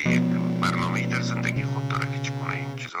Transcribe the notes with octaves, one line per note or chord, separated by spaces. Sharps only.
B2 F3 G#3
C#3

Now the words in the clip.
یک برنامه در زندگی خود داره که چگونه این چیزا